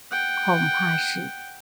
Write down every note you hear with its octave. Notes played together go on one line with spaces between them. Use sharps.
F#5 G5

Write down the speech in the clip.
恐怕是……”